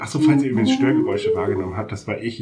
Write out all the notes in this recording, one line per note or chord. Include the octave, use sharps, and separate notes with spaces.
D#4
C#4
G#3
C4
C#4
D#4
F#4
G#4
A4
G#4
F#4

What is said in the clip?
Ach so, falls ihr übrigens Störgeräusche wahrgenommen habt, das war ich.